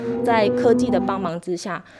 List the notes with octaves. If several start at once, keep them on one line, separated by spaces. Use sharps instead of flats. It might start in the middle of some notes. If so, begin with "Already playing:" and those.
Already playing: B2 A#3 A#4
C2
B3 B4
B2
B2 B3 B4
B2
E2
G3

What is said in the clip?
在科技的帮忙之下，